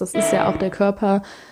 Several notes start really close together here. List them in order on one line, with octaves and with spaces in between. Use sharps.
E4 D3 D#3